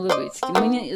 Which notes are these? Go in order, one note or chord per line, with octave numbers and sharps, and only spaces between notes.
C5 D5 D#5
C4
A#3 B3 D#4